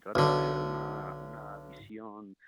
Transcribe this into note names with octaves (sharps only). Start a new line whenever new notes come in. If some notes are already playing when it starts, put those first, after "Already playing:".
B1 D3